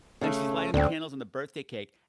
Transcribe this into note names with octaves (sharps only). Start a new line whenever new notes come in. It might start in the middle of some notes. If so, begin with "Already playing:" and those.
C#3 A3
D2 D3 C4